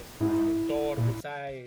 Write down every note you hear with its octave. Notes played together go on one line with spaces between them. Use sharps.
G#2 E4
A#2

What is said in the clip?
es este, Thor, Bullseye,